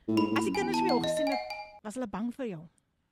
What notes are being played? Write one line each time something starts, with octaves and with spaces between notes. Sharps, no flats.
A2
G#2 B5
A2
B5
F#2
G#5
E2
A5
F#5
D#5
D#5
G#5
F#5
G#5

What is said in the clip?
as die kinders vir jou gesien het, was hulle bang vir jou?